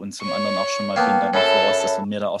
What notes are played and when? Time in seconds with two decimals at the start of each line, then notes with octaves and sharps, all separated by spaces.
0.21 C#5 C#6
0.96 A#3 B3 G5 A5
1.34 F#2 A4 C#5 E5 A5 B5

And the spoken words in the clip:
und zum anderen auch schon mal vielen Dank im Voraus, dass du mir da auch